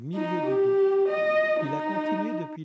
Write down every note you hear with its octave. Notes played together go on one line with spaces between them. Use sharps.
D#4
G4
D#5
D#4